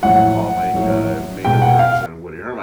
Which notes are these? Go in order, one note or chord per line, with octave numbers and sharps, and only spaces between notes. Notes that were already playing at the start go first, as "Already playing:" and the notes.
A#1 A2 F#3 F#5
A#1 A2 F#3
C2 B2 G#3 G5
F#5
F5